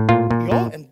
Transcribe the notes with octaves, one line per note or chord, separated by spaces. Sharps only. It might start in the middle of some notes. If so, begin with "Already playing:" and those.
Already playing: A2
A#2 F4
A#2
A#2